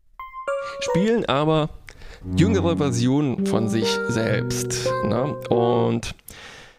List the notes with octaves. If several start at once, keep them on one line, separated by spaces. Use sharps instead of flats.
C6
C#5 D6 F6
B4 A#5
F#2
G3
A#4
B2
C5
F#4